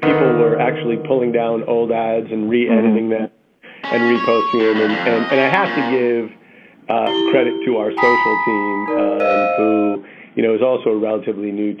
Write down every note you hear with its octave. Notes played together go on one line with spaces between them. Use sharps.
D3 D#3 B3
C#4
C#5
A2
G2
F2
D#5
C#4
A#2
E4 G4 G7
G5 G#5 A#5 B5 D#6 B6
D#4 A#4 D5
C5 D#5 F5 E6 D#7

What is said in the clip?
People were actually pulling down old ads and re-editing mm-hmm. them and reposting them. And and and I have to give uh, credit to our social team, um, who you know is also a relatively new